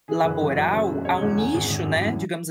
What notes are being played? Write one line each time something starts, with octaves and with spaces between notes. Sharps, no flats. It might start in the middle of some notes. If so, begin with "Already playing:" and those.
E3 G#4
F#1 B4
F#1
F#2
C#3
E1
E1 C#5
E2
C#3 G#5
G#1
G#1
F#2
E3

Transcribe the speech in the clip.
laboral a um nicho, né, digamos